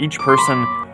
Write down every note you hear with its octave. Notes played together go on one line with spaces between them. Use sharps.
D6
C6
B5
D6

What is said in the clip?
Each person